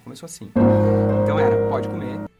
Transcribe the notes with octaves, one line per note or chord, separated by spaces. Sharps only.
G#1 G#2 F3 C5
A#4
C5
A#4